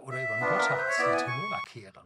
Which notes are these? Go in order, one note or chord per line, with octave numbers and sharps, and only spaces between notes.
E5
B3 D4 F4
A#4
B4
C5
C#5
B3 E4 D5
G#5
C#6